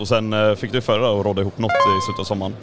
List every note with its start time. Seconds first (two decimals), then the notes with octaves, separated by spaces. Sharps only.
1.69 F5
1.75 C#5
1.80 C6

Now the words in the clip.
och sen eh, fick du förra och rodda ihop något i slutet av sommaren.